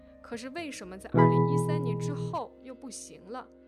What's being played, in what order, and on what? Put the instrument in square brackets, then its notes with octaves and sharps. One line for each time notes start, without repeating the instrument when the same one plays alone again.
[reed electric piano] B2 E3 G#4 B5